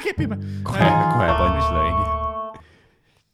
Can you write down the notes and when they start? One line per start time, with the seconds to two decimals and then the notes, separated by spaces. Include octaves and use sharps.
0.18 G2 D3
0.81 D#3 E3 F#3 D#4 F4 G#4
1.28 D1 A3 A#3 C#6